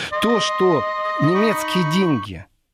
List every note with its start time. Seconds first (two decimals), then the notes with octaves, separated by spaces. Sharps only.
0.12 D#5 C6
1.35 D#4 B5 C#6